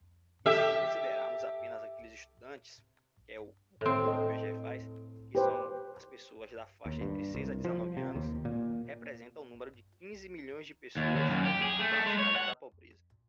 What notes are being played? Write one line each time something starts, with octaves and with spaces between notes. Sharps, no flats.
G4 A4 E5
A2 C4
A4 D#5
G4 B4 C5
D#2
G2
C2
F3
C3
D#2
A#2
D#2
D#2
F#2
G4
G#4
A3
A3
G#3
C#5
F#5